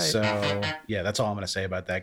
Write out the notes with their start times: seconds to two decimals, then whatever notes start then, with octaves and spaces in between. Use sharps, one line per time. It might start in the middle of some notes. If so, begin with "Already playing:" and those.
0.23 A2
0.43 D3
0.63 D#3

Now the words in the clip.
So, yeah, that's all I'm going to say about that.